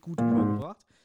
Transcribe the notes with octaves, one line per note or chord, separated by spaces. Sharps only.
A#2
A#2
G#2